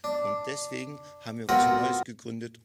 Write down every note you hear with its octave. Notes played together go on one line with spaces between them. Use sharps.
D4
B3 C4 F4 F#4 A#4 F#5